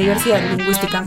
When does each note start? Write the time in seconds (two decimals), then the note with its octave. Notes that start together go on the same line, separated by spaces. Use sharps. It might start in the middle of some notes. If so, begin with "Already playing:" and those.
0.02 E2
0.20 C4 E4
0.34 C3 A#3
0.60 G4
0.73 G3
0.88 G#4